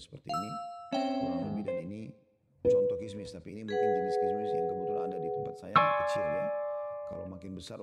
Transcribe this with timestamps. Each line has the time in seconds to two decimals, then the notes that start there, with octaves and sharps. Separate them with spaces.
0.29 F5 E6
0.92 C4 C#4 E5 G5
1.42 G#2
1.68 C5
2.65 B4
3.68 G#4 B4 F#5
5.76 D5 G#5 C6 C#6 E6